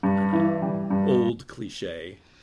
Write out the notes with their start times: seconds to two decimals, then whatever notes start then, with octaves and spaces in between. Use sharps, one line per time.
0.03 G2
0.33 E3
0.62 G3
0.90 G2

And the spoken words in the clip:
on a old cliche.